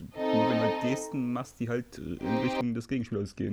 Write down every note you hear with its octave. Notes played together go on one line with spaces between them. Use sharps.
C4 D#4 A4 D#5
C4 D#4 G4 C5 G5